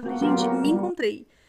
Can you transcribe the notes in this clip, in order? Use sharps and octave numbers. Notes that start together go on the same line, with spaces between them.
A#3 F#4
F#3 A#3 B3 F4 G4 A#4
A#3 F#4
A#4
G3